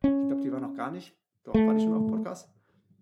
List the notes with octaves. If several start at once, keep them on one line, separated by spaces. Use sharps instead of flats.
C#4
A3